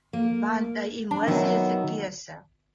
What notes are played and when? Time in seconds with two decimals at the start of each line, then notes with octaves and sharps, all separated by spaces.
0.13 A#3
1.11 D4 A5
1.27 D#3 F#3 B3 E5